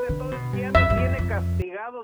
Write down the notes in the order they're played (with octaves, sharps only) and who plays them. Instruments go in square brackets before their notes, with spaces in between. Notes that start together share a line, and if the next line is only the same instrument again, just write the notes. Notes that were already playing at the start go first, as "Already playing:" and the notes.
Already playing: [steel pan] B4
[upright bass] D3
B2
G2
[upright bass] F2 [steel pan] E5
[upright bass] G2
F2
F2